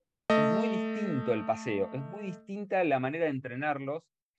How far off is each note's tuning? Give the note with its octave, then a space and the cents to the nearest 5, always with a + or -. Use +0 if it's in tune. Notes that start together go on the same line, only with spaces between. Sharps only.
A3 +10 D#5 +0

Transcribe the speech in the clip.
Es muy distinto el paseo, es muy distinta la manera de entrenarlos